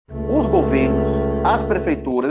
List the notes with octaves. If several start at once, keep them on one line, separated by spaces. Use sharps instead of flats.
C#2 A3